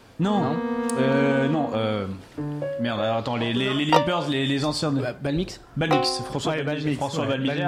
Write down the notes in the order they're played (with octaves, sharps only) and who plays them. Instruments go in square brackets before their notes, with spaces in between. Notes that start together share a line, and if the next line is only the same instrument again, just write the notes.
[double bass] A#3 B3
[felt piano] D3
C#5
C#5
[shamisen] D5 D#5 A#5
C4 F#4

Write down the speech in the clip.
non Non. euh, non euh, merde alors, attends les, les, les Limpers les, les anciens de... Bah, Balmix Balmix François Ouais, Balmix, Balmix, François ouais, Balmigère.